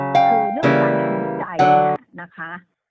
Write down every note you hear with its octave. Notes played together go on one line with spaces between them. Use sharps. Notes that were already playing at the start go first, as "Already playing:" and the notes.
Already playing: C#3 F#3
F5 G5
C#3 E3 G3 A#3
D3 F#3 F#5